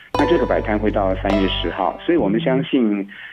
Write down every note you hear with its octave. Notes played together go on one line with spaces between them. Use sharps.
G1 B4 A5
G3 E5
E3